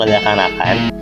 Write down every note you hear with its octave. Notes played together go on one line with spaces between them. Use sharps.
A4
A#2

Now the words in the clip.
telah dilaksanakan